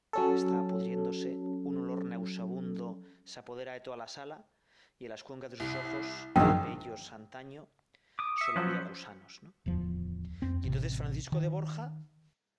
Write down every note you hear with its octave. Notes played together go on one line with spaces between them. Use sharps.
F#3 C#4 A4
C2
A#1 F#2 D3 D#3 G#3 G5
D6 D#6
E5 C#7
F3 F#3 C#4 B4 C5
D1 E2 F3
F2 C4
A1 C3
D#3